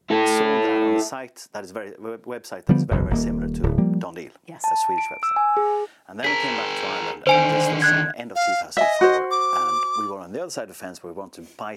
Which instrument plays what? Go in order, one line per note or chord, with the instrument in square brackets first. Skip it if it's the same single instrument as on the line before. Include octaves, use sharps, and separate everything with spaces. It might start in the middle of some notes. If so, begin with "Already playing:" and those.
[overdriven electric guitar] E4 A4
[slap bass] D3 F3 G3 B3
F#1 B1 E2
D#1 A#3
D1
F3 G3 A#3
[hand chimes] A5
D7
E6
G#5
G#4
[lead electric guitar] G#4 A#4 [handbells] B6
[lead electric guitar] D3 D#3 [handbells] C5 G#5 D7
[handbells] F#6 G#6
[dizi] F5
[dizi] D#5 [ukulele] E5 G#5
[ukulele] F#4 C5
[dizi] D6